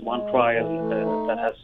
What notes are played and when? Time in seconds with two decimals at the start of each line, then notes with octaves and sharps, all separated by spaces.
0.03 G#3
0.28 A#2
0.54 E3
0.79 A3
1.05 D#4
1.31 A#3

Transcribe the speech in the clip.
one trial that has